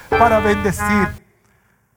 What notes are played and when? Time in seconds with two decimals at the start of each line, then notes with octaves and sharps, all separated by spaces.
0.12 D#1 F#2 D4 A4 G5
0.78 G#3 G#4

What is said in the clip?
para bendecir.